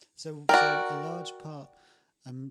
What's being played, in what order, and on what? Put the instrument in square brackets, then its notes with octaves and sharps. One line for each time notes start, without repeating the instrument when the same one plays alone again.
[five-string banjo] F#4 A#4 [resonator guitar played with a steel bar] D5 G5